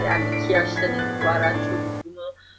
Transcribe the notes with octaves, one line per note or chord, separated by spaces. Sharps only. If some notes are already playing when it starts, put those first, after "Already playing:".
Already playing: A2 A6
B6 D7
D4
B6 D7
F3 A6 C#7
G#6 B6
B3
F#6 A6
A2 G#6 B6
A6 C#7
D4